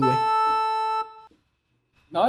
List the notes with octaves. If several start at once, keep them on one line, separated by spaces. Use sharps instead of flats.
A4 E6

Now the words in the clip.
güey? No,